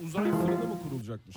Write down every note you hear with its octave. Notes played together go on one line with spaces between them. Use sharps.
G#3
F4
E3
F3
F4